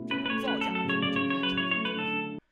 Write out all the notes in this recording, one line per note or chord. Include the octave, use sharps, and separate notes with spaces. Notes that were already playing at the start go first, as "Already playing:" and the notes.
Already playing: B2 A3 C#4 E4
C#4 B4
B4
A3 C#5
C#4 B4
A4
F#3
A4
C#3 C#5
C#3 D5
C#5
C#4
C#5
F#3 B4
E4 C#5
C#5
A3
B4
D3 A4
D3